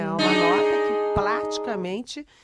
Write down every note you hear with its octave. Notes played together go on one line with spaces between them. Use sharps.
G#3 D4 D#4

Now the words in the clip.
É hum. uma nota que praticamente